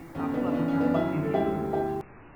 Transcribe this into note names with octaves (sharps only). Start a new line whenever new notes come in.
G1 C#4
G1 B3 D4
D4
E3 C#4
C#4
F#2
B3 D4
F#3 C#4 E4
D3
A4
D2 E4 G4
D2
G1 E4 G4